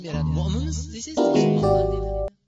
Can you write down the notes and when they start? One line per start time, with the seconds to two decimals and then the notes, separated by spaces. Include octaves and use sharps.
0.14 D#2
1.17 B3 D4 E4 F4 G4 A#4
1.34 D#3 G#3 B3 F4 F#4
1.62 G#1 F#4 G4 D5